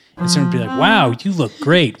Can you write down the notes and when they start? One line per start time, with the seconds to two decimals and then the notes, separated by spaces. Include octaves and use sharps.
0.18 F3
0.66 C4